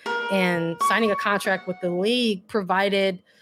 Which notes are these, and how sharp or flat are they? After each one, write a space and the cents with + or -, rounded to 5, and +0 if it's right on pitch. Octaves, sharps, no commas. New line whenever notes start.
A#4 +25
C#6 +20
F#5 -10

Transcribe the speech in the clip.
And signing a contract with the league provided